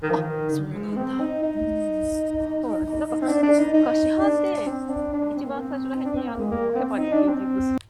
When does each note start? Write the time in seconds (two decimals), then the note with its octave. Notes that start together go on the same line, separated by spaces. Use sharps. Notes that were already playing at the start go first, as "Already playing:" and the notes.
0.03 D#3
0.10 F3
0.18 D#3
0.50 D3
0.73 G#3
0.97 C4
1.20 D#4
1.43 D#4
3.22 C4
3.28 D4
3.43 D4
3.59 D#4
3.74 D#4
4.20 D4
4.67 C4
4.89 D4
5.13 D4
5.36 C4
5.47 A#3
5.57 C4
6.05 D4
6.16 C4
6.28 A#3
6.39 G#3
6.52 A#3
6.75 C4
6.98 D#4
7.13 D4
7.28 C4